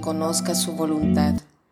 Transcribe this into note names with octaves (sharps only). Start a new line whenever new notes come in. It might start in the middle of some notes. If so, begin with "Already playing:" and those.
Already playing: A2 F#3 B3 G5
E5
F2 D3 F#3 A#3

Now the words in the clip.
conozcas su voluntad,